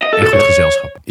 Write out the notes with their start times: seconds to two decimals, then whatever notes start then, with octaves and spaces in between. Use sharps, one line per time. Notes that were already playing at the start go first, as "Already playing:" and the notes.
0.03 D#5
0.13 A4
0.23 A4
0.33 C#5